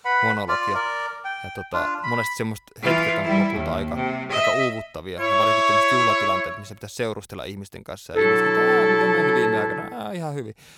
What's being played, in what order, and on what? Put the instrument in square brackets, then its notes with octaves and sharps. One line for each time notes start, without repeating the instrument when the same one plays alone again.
[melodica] B4 F#5 B5
F4 D5
A#4 D5
G5
D4 F4
B5
[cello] E3 F4
G3 E4
D#2
C3
D#5 E5
[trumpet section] E4 C#5
[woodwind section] B2 F#3 D4 E4 A4